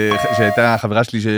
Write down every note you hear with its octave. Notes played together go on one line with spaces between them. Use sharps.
D#5 F5 C#6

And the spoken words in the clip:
uh, שהייתה חברה שלי